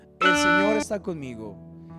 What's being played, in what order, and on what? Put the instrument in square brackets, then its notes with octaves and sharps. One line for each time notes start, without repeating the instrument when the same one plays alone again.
[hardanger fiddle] D4 [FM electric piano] E6 F#6